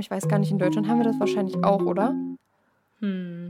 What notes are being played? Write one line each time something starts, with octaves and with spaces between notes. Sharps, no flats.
D#3
D#4
G#5
C4
F#4
F3
F4
C4